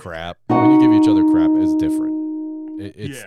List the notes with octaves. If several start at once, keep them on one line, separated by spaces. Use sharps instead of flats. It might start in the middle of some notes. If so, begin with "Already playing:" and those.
D#4 F#4 F#5